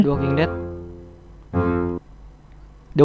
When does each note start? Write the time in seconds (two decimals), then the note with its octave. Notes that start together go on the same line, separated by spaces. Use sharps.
0.12 F2
1.53 F2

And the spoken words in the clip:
The Walking Dead The